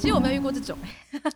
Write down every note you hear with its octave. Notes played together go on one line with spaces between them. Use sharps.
C#4
B3
F#3
C#4